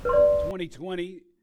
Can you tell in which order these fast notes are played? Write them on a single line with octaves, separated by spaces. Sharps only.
B4 C6 D5